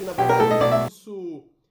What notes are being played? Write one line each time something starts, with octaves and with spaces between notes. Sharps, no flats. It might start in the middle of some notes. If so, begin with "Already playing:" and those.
B1 G4
A#4
A2 A4
D#5
B1 D5
E5